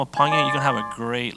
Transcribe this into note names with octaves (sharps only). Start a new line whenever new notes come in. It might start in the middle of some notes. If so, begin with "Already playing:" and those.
G#5
C6
D5